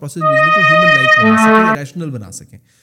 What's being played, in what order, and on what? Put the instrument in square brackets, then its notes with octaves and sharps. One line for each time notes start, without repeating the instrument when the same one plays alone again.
[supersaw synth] D#5
A3